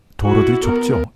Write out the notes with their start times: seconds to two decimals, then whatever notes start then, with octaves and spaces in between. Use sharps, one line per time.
0.22 E4 F#4
0.64 B3 A#4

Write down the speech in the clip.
도로들이 좁죠.